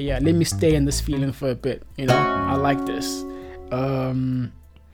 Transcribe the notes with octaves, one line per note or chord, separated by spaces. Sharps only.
F#1
G2
G2
B1
A1
C#3
C#4 F#4 D#5